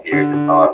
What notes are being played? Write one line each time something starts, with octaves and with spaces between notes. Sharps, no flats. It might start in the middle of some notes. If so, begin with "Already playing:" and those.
D3
D3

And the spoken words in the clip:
periods of time.